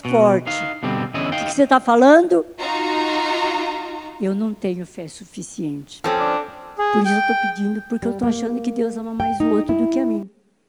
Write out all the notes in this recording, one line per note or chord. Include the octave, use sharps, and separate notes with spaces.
B2
D#4 F5
B2 D3 G3 C4
E2 D3 C#4 E4 D#5
D#4 F5 G5
D#4 F4 F#4 A#5
F3 C4 C#4 A4
D4
G#4
G5
G3
A#3
G5
D#4
E4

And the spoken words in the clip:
forte. O que, que você está falando? Eu não tenho fé suficiente. Por isso eu estou pedindo, porque eu estou achando que Deus ama mais o outro do que a mim.